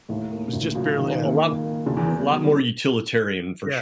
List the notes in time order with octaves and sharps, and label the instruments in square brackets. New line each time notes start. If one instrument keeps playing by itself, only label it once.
[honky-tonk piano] D#2 D#3 [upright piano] A2
[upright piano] A#3
[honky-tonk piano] D2 D3 [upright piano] A2
[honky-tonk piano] C#2 C#3 [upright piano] F#3
[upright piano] D#3
A#3
A#3
A#3
[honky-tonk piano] D2 D3 [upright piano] G#4
[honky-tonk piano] E2 E3
[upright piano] B3
[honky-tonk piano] G3
[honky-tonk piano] F#3 [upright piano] D#4
[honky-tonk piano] G3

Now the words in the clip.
was just barely a, a lot lot more utilitarian for yeah.